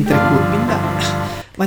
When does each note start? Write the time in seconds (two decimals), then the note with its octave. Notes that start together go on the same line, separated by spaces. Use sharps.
0.06 G4
0.10 G2 D3 F3 D4 F4
0.68 G2 D3 F3 C4 E4
0.83 C4 E4